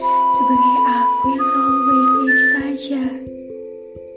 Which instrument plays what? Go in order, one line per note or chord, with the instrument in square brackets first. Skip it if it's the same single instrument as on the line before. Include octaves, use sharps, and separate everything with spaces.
[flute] B5
D#6
A6